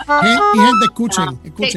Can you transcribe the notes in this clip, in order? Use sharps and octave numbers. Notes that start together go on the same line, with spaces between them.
D4
F5
G#4
B4
E6